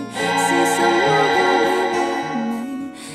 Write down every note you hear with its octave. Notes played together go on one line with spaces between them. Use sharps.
C#4 F4 A#4 G5 B6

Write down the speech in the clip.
是什么多委屈你？